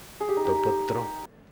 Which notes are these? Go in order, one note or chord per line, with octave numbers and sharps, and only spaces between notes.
G#4
G4
D#4
G4